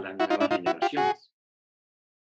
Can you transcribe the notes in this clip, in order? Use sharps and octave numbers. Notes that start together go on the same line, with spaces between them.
E4 F#4
D#4 F4
D4 E4
D#4 F4
E4 F#4
F4 G4
F#4 G#4